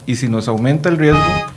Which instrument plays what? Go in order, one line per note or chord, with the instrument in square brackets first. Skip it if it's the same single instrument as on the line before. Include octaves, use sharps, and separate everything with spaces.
[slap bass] D1 F2 D#3 [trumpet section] G#4 D#5 D#6